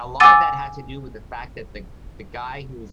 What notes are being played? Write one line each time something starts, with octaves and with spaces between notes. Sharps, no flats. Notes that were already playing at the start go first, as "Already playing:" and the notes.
F#5 G#5 D6 E6 A6 D#7